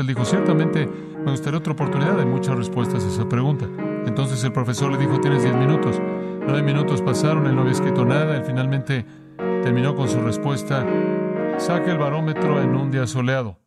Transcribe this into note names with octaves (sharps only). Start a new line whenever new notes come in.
G#3 C#4
F#3 A#3
D#3 G#3
D#3
D#3
C#3 F#3
C#3 F#3
F#3 A#3
C#3 F#3
D#3 G#3
C#3 F#3
C#3 F#3
D#3
C#3 F#3
F#3 A#3
G#3 C#4
C#4 F#4
A#3 D#4
F#3 A#3
D#3 G#3
F#3 A#3
D#3 G#3
D#3
C#3
D#3
C#3 F#3
C#3
C#3 F#3
A#3 D#4
F#3 A#3
D#3 G#3
G#3
F#3
D#3 G#3
A#3 D#4
C#4 F#4
A#3 D#4
F#3 A#3
C#3 F#3
D#3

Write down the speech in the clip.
Él dijo, ciertamente me gustaría otra oportunidad. Hay muchas respuestas a esa pregunta. Entonces el profesor le dijo, tienes diez minutos. Nueve minutos pasaron, él no había escrito nada. Él finalmente terminó con su respuesta. Saque el barómetro en un día soleado.